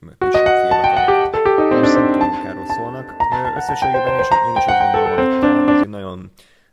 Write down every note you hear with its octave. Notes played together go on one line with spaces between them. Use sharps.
F#4
D#5
F#5
A5
G5
F#5
G4
A4
G4
D#4
C4
D4
C5
A5
A5
A#5
A5
A5
F#5
A5
G5
C5
C5
C5
A#5
G5
F#5
G5
A4
A4
C4
D4
D4